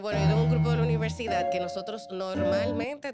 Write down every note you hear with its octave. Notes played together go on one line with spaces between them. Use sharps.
E2 D#3 E5
C#5 F5
G2 A#3 D4